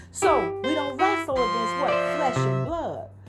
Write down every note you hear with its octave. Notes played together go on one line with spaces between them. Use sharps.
E4 G4
C5
E4
F3 C6
C5 D5 E5
C3